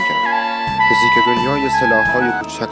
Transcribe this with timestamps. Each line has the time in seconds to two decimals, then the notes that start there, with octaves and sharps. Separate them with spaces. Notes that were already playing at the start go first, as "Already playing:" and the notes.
Already playing: B5
0.26 G#5
0.32 A5
0.79 B5
1.27 A5
1.74 G#5
2.21 F#5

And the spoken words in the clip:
کرد. کسی که دنیای های کوچک